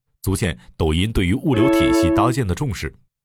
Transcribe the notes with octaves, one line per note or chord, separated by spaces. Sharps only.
E4 A4 C#5